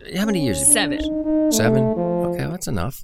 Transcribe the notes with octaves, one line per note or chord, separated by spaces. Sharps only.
C#4
D4
D#4
D#4
A3
F3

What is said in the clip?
How many years? have you seven. doing? Seven. Okay, well, that's enough.